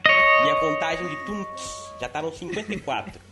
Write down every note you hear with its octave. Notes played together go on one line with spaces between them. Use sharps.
C#5 D#5